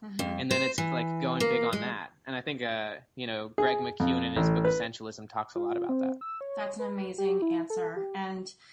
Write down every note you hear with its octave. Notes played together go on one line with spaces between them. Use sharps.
F2
C5
E3
A#3
G#3
G#4
F2
A1
B4
F4
C4
E6
C#5
B4
G4
E4
A4
G4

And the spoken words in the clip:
Mhm. and then it's like going big on that. And I think, uh, you know, Greg McKeown in his book Essentialism talks a lot about that. That's an amazing answer. And,